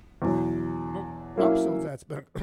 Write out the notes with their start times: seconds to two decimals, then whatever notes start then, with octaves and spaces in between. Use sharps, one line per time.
0.22 E2 B2 F#3
1.36 F#3 A#3 C#4 E4